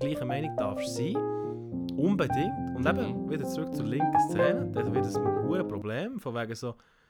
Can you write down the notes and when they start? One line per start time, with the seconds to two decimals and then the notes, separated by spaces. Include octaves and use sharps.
0.01 D4 C5
0.15 D5
0.29 A#2 F5
0.44 G5
0.57 C4 D#5
0.76 D5
0.86 A#2
0.96 A#4
1.15 D#4 G#4
1.43 A#2
1.72 F2
2.01 D3
2.29 F1 G5
2.57 F2
2.86 G3
3.15 F2
3.43 C4
3.72 D3
4.00 D#4 G5
4.15 G#5
4.29 F3
4.39 C5
4.43 D5
4.57 G#1
4.77 G#4
4.86 G2
4.96 G4
5.14 G#1 G#4
5.26 G4
5.36 G#4
5.43 G#2